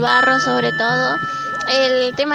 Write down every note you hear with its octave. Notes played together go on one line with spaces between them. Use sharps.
E6 A6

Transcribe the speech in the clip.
barro sobre todo. El tema